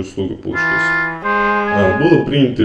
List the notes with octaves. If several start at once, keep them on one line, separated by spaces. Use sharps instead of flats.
E3 F4
G#3 C5
G#5